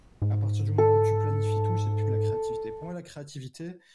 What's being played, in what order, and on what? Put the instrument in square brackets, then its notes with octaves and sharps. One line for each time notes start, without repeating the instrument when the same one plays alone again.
[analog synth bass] G#2
[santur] A4